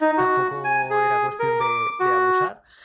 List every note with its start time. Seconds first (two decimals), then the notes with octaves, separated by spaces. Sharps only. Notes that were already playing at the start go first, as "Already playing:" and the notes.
0.01 D#4
0.18 F#4
0.64 G#5
0.91 G#4
1.39 A#4
1.60 D6
2.00 F#4